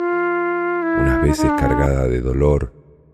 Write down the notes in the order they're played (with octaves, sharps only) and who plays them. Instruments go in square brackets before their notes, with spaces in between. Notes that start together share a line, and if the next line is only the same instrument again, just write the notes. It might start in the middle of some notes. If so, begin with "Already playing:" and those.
Already playing: [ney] F4
E4
D#4
D#4
D4
C#4
D4